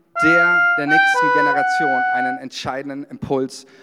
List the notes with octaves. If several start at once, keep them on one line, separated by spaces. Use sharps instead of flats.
F5
G5
B4
F#5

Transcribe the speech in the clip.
der der nächsten Generation einen entscheidenden Impuls